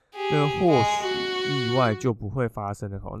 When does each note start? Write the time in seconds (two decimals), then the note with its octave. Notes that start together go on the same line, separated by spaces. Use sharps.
0.15 G4 G#4
0.68 G#3 G#4
1.02 F#4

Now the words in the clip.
那或许意外就不会发生了哦。